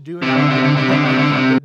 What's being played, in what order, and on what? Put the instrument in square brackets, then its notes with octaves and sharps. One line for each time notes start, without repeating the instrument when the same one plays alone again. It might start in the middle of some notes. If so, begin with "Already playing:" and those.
[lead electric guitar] C3
D3
C3
D3
C3
D3
C3
D3
C3